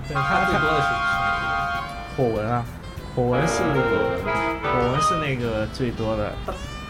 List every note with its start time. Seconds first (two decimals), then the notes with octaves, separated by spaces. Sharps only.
0.15 F5 G5 C6 C#6 D#6 F6
3.32 G2 A#2 F#3 A#3 E4 G#4
3.75 C4 A#4
4.25 E4 G#4 A#4
4.63 B3 D4 G4 A4 B4
4.93 D#5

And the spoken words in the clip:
对它最多的是是哪个？火纹啊，火纹是火纹火纹是那个最多的。